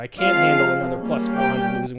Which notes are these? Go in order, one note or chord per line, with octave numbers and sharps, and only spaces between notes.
F3 G#3 C4 F4 F5
G3 A#3 C#4
G4 G5